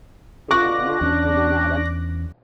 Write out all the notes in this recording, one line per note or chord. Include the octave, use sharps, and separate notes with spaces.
B2 D3 F4 C#6 D6 F#6 A#6
E2 C#4 D4